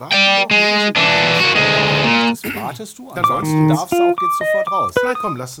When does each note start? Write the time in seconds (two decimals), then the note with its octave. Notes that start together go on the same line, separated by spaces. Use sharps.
0.13 D5 G5
0.51 G#3
0.96 E3 D4
1.39 A#3 F#4
1.55 D2 G#3
2.05 A#2
3.24 D6
3.42 D#3
3.92 F4
4.18 D6
4.41 D#5
4.67 D6
4.97 B4
5.15 D#6